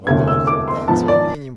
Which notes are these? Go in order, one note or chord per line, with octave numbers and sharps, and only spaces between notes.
E1 D2 C3 G#6
E6
D6
C6
G#2 F3 B3 A5
D5